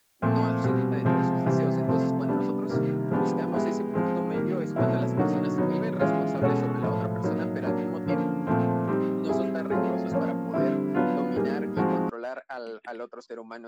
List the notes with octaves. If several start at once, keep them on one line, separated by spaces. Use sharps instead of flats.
A#2 F3 A3 C4
B2 G3 C4
C3 F3 G#3 C4
C3 E3 G3 C4
C3 F3 A3 C4
G3 B3 D4
C3 D#3 G3 A#3
F3 G#3 B3 D4 G4
G#3 B3 E4 G4
F3 G#3 C4
D#3 G3 A#3
B2 F#3 A3 C4 E4
D3 F#3 A#3 D#4 F#4
D#3 F#3 B3 D#4
E3 G#3 C#4 F4
B2 G#3 C#4 F#4 A4
A2 F3 A3
F#3 A#3 D#4
F#3 A#3 D4
D3 F3 A#3 C#4
A#2 F3 A3 C4
G3 C4 D#4 G4
G3 C4 E4 G#4
F#3 A3 C4 F4 G#4
F3 A#3 C#4
D3 G3 C4 E4
F#3 B3 D4 F4
G3 A#3 D#4 G#4
F3 G#3 C4 D#4 F#4